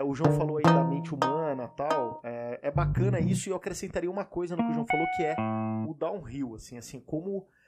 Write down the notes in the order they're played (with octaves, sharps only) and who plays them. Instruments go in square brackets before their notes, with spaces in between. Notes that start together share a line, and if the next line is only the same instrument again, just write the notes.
[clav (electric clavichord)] D3 [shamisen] D#3
[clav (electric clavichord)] E3 [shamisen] F3 D#4
[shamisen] D#4
D#4
[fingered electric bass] G1 D3
B2 G3 C#4
B2 D#3 F#3 A#3
[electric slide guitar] A#3
F#5
A2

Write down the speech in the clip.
O João falou aí da mente humana tal. É, é bacana isso e eu acrescentaria uma coisa no que o João falou que é o downhill, assim, assim, como